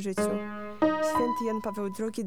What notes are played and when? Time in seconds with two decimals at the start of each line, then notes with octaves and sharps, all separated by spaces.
0.18 G#3
0.82 D#4
1.15 B5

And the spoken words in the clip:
życiu, święty Jan Paweł II